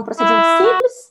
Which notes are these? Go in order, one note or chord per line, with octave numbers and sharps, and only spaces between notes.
E4
F#4